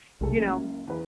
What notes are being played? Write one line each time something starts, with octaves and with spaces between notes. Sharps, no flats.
B1 C3 G3 A3 A4
F#1 C#2 F#2 A#3
E2 B4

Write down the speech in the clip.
you know.